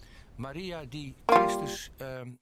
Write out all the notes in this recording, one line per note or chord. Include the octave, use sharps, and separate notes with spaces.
G3 A#3 F4